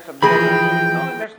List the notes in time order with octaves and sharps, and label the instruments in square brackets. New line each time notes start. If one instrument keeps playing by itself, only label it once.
[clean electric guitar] E3 F3 A#5 [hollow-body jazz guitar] G#4 B5 [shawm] G5